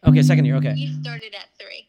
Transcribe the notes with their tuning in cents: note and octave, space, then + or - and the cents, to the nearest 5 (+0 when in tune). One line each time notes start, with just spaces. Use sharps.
D3 +25 B3 +20